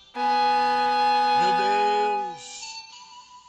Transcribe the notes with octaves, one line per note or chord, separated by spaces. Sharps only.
B3 G#5